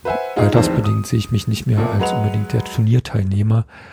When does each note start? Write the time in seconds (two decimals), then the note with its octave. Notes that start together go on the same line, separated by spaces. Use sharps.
0.05 B4 C5 E5 F#5 G#5
0.36 G#3 D#4 F4 G#4
0.53 F1 A#1 F2 D#3 E3 C5
0.84 D#6
1.77 F2 A#2 A3 A#3
1.99 F#3 G#3 B4 F#5 F7